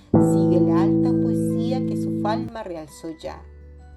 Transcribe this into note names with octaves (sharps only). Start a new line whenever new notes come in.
A2 E3